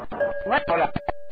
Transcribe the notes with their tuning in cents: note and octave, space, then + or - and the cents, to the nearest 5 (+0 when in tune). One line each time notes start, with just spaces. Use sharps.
D5 -30